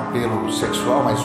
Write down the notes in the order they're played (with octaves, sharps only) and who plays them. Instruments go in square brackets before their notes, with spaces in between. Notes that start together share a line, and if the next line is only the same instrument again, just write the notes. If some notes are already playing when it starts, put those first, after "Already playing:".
Already playing: [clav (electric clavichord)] F3 G#3 [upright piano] D4
[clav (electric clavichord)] A2 [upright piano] E4
[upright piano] D4
[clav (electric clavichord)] F3 G#3 [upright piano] C4
[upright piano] D4
[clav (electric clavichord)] B2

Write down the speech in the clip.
um apelo sexual, mas